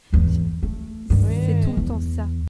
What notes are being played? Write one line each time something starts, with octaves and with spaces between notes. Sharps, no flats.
G#1 E2
A3
G2 D#3
E2